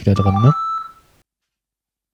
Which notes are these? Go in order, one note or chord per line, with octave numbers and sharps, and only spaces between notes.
D6
G5
D6
E6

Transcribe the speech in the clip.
wieder dran, ne?